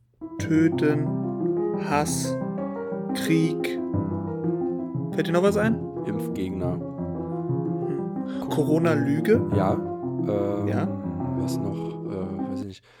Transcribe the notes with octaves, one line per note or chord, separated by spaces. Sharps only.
E4
G2
F3
C3
C3
G3
F4
F3
G#3
G3
E2
C3
C5
G3
C#4
A#4
G3
C4
G#4
F3
C4
E4
G2
E3
A#4
F3
C4
E4
C#3
G3
G#3
F2
C#3
F4
E3
A#3
F2
F2
C#3
C#4
F2
E3
F4
C#3
F3
G4
G3
C4
C#4
C3
F3
A#2
A#2
F3
G2
G2
F3
F4
C3
F3
E4
G#2
G3
C#4
F2
C3
E3
E3
G#3
E3
E3
G3
C4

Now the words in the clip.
Töten, Hass, Krieg. Fällt dir noch was ein? Impfgegner. Corona-Lüge? Ja. Ähm, ja. Was noch? Äh, weiß ich nicht.